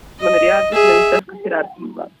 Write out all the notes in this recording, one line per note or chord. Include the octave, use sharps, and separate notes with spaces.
D#5
G#4 E5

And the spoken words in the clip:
kas man ir jādzird, nevis tas, kas ir arhīvā.